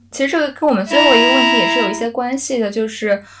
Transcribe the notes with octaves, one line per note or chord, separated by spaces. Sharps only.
E4 A#5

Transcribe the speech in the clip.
其实这个跟我们最后一个问题也是有一些关系的，就是